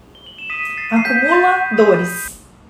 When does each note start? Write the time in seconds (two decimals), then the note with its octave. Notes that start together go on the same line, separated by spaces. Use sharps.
0.15 G7
0.26 F#7
0.38 E7
0.50 D#6 B6 D#7
0.77 A6 C7
0.89 F#6 D#7
0.97 C7
1.05 G6 B6
1.32 B5 A6
1.74 D#6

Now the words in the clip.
acumula dores.